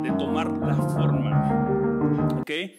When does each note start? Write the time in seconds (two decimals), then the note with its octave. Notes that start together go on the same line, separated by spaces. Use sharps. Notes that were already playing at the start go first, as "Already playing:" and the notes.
Already playing: D#3
0.09 F#2
0.27 A#3
0.44 D#3
0.62 D2
0.79 F3
0.96 D2
1.15 D2
1.31 C#2
1.49 A#3
1.66 G3
1.83 A#3
2.01 D3
2.18 D#2